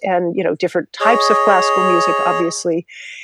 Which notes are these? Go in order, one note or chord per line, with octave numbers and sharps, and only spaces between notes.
G#4 C#5 D#5